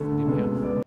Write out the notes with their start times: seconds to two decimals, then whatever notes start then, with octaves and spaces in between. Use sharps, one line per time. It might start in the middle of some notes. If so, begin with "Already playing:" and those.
Already playing: D2 D3 A3 A4
0.25 C#2 B2 G#3 B3
0.63 G#3 B3 D5